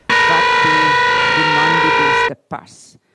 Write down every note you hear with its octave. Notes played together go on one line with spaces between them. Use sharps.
A#4 B4